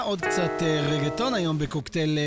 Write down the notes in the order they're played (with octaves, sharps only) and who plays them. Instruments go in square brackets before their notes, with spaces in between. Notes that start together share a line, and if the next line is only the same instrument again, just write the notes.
[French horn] D#3 [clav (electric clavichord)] F#4 G#4 [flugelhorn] E5